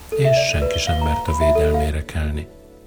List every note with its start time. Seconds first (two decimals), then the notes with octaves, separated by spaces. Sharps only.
0.12 A4
0.25 E5
0.37 D5
0.49 D#7
0.62 B4
0.74 G7
0.87 F5
1.01 A#5
1.28 B5
1.41 E5
1.55 A4
1.74 F5